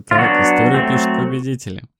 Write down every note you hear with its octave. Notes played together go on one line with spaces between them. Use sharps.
F4
F#3 B3 D4 F#4
F#3 A3 C4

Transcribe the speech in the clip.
так. Историю пишут победители.